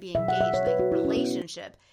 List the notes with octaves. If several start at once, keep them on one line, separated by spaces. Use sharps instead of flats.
B2 F#3 E5
F#5
E5
C#5
B4
F#4
E4
C#4
B3